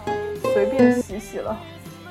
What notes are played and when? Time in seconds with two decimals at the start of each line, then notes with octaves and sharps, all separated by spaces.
0.07 G#4
0.44 C5
0.79 B3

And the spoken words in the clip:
随便洗洗了。